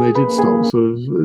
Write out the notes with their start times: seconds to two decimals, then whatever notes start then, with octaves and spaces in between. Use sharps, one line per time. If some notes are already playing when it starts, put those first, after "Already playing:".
Already playing: G#4 G#5
0.15 B4 B5
0.27 A#3
0.38 G#4 G#5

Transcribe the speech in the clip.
they did stop, so